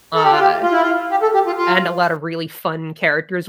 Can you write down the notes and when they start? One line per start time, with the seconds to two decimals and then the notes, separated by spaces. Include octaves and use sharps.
0.15 A4
0.23 G4
0.32 F4
0.40 G4
0.63 F4
0.72 E4
0.82 F4
1.11 G4
1.22 A4
1.34 G4
1.47 F4
1.58 F4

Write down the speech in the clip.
Uh and a lot of really fun characters.